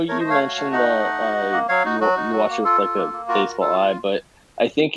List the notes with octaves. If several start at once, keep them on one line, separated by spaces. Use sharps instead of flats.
A3 A#4 C#5
C5 D#5
A3
C#5 F5
F#4
A3
D#4 D#5 F#5
A3
D#4
F#4
D#4
A#3
F#3 C#5 F5
D#4 F#4
F#3 F#4
D#4
F#3
A#3
F4 A4
F4
A#3
A#3
F4 F#4 A#4
F4
F4 A4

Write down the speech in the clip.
you mentioned that uh, you you watch it with like a baseball eye, but I think